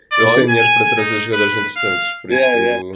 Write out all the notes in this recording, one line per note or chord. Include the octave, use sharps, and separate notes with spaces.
D5
G#5
D#4
B4
F5
G#5